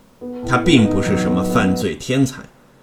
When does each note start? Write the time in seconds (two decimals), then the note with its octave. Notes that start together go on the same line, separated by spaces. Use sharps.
0.21 B3
0.42 A2
0.64 B3
0.84 D#4
1.06 F#3
1.28 B3
1.49 B3